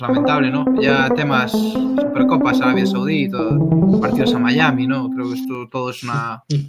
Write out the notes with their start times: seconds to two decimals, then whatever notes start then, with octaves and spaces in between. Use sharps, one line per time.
0.09 C4
0.17 D4
0.25 C4
0.67 C4
0.78 A3
0.89 B3
0.99 B3
1.10 B3
1.32 A3
1.54 A3
1.75 C4
1.98 D4
2.19 C4
2.41 D4
2.52 C4
2.63 C4
2.74 G3
3.39 E3
3.50 D3
3.61 E3
3.72 E3
3.82 G3
3.93 A3
4.04 C4
4.12 B3
4.20 A3
4.27 B3
4.60 C4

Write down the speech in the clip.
lamentable, ¿no? Ya temas Supercopas, Arabia Saudí, todo, partidos a Miami, ¿no? Creo que esto todo es una,